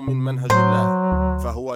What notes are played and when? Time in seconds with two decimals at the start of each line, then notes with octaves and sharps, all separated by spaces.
0.08 C3
0.50 A2 F#3 C5
1.12 D2